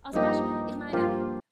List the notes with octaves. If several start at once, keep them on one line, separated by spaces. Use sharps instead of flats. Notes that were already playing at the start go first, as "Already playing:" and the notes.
G2 F3 A#3 D#4 G4
G2 F3 A#3 F4 G4